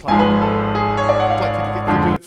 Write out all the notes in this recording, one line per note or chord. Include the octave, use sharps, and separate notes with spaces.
G#1 G#2 F3 G#3 G#5
B4
A4
G#4
C#5
D5
F#5
F5
F2 D3 F3 G#3